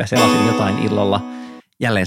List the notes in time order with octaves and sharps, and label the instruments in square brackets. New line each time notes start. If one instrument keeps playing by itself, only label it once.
[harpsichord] B3 D#4 G#4 C#5 A5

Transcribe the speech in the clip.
ja selasin jotain illalla, jälleen